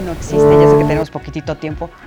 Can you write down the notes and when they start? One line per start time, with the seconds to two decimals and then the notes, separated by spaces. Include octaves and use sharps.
0.30 D3 A3